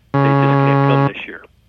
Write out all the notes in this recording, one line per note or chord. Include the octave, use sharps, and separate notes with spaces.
C#3